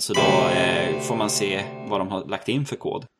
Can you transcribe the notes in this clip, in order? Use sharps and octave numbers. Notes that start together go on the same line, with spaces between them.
D2 C3 B5